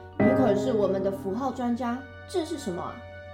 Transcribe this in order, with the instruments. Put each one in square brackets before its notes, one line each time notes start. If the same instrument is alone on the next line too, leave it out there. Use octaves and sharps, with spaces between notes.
[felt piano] C2 G#3 G4 G#4 D#5 B6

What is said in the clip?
你可是我们的符号专家，这是什么？”